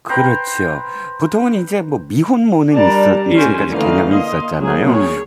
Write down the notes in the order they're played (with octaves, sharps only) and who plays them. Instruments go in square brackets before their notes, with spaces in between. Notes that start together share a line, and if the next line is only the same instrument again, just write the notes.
[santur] B4 C5 G5 A#5
[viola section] G3 D4 A#4 D5 A5 A#5
C#4 C5 G#5
D3 E3 A3 D#4 F5
A#3 D#5 F5 C6
F#3 A#3 G#4
G#4 C#5